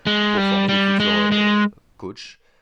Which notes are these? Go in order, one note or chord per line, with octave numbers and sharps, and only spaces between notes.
G#3
G3
G3
G#3
G#3